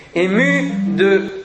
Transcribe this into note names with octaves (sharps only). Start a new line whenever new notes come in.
C4
F3
D4
G3
E4
G#4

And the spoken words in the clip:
ému de